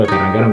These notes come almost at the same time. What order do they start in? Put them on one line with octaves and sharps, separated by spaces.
C#5 D#4 G4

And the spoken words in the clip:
los que arrancaron